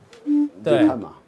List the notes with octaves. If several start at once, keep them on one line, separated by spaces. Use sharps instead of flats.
D4
F4
D#4